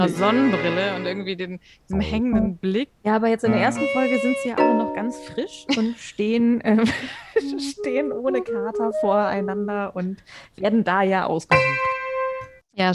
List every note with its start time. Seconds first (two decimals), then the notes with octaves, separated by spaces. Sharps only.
0.14 A#2 B3 D4 G#4 B4 C#5
1.93 D#2
2.32 G#1 A3
3.44 A#2
3.76 C#5
4.57 D4 F#4 B4 C#5 D#5 A#5
7.40 C#4
7.77 G#4
8.27 F#4
8.47 A#4
8.72 G#4
8.92 D#5
9.36 G#4
11.51 C5 B6 D7 E7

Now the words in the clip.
Natürlich. Sonnenbrille und irgendwie den, diesem hängenden Blick. ja, aber jetzt in der ersten Folge sind sie ja alle noch ganz frisch und stehen, ähm, stehen ohne Kater voreinander und werden da ja ausgesucht. Ja,